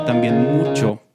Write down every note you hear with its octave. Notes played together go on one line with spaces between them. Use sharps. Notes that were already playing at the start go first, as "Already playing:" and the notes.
Already playing: D#3 D#4
F4
C#3
C#3